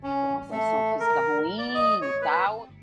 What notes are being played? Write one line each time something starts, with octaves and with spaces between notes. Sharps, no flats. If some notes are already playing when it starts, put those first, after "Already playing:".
C#4
A3
A#4
D5
D#5
C#5
B4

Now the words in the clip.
com uma condição física ruim e tal.